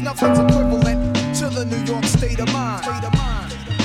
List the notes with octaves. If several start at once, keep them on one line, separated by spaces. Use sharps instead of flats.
B3 D5